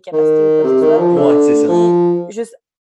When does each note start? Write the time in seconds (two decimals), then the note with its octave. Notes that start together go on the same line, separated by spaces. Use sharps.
0.13 D#3
0.64 C3
0.81 D#3
0.98 F3
1.16 D3
1.68 F3